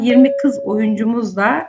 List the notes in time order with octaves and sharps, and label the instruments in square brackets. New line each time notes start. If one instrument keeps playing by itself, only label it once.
[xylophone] C#5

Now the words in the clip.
20 kız oyuncumuzla